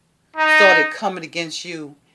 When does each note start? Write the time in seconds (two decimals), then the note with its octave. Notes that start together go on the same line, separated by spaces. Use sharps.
0.36 D#4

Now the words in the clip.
started coming against you